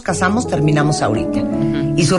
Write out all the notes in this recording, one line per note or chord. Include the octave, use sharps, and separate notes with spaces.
F#2 G#4
F#4
E3
G#4
G#3
E4
G#3 F#4
D4
G#3 E4
D4
A2
C#4
D2 E4
D3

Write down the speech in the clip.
casamos, terminamos ahorita. Y su